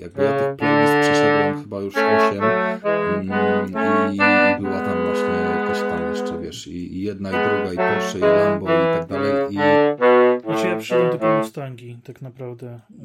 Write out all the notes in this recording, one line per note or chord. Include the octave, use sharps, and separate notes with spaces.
C#3
D3
A3 C#4
F#3 A3
E3 G#3
G#3 B3
A3 C#4
B3 D4
G#3 B3
G#3 B3
F#3 A3
E3 G#3
E3
C#3
D3
B2
A2
B2
A2